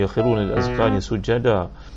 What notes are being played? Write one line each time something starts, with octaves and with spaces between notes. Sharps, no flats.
E5
B2
C4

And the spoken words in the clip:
yakhruna lil azqani sujada.